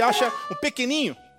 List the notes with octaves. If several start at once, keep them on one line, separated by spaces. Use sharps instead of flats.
A4
G#4
F#4
C#5
D5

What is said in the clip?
acha um pequenininho,